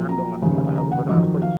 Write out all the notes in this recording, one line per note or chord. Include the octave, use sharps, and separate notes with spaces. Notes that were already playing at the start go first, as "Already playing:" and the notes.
Already playing: A#1 A#2 F#3
A#5
F1 D#2 C#3
A#5
F#5
F2 D#3 F#3 D#5
F5